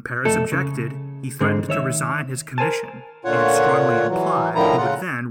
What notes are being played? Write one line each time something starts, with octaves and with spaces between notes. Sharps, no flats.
B1 F2 A3 A4
C#3
G#2 D3 G#3 C4
D#3 C#5 E5
A#4 C5 G#5 A5
A#2 D3 F4 C#5 F#5
E3 F#3
A2 D3 D#3 F3 E4 A#5
C#3 F4 F#5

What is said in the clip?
Paris objected, he threatened to resign his commission, and strongly implied he would then